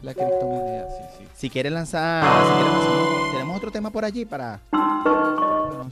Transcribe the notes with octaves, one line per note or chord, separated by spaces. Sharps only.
F#4 C#5 F#5
D3 E3 F#3 D4 B4 D#5 C6
D#4 G5 C6 E6
D#4 B4 D#5 C#6
D#5 C#6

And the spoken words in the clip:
La criptomoneda, sí, sí. Si quieres lanzar, si quieres lanzamos, tenemos otro tema por allí para. Sí, creo que no.